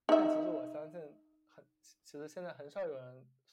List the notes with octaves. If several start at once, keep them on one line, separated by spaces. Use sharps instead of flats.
D#4 E5